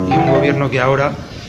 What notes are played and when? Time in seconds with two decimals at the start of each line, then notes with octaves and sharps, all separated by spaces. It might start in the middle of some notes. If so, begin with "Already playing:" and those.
Already playing: F#2
0.11 E3 G5
0.19 F#5
0.27 E5
0.35 C#3 D5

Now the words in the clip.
y un gobierno que ahora